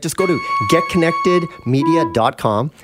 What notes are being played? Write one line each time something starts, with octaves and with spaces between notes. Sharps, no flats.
C#6
E4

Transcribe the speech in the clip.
Just go to getconnectedmedia.com.